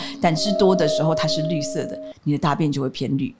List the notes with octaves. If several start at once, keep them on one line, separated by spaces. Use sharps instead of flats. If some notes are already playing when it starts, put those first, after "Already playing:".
Already playing: C#4
F#4 D#5
E5
D#5
A4 D#5
C#4
C#4